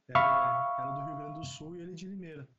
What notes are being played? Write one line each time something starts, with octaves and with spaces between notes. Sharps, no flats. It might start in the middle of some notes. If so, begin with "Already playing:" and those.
E5 F5 B5 C#6